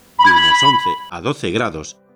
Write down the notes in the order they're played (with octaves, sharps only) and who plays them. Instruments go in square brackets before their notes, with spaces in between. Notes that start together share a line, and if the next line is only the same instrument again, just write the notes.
[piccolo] B5
G#6
B5